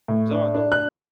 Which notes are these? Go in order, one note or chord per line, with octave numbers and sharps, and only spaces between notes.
A2
D4
D4
F#6